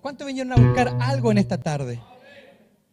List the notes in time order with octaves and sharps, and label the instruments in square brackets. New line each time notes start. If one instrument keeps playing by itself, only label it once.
[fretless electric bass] B2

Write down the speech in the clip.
¿Cuántos vinieron a buscar algo en esta tarde?